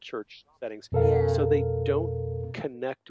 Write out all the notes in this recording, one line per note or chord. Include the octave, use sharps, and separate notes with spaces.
F2 B2 A4 A#4 F5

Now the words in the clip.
church settings. yeah. so they don't connect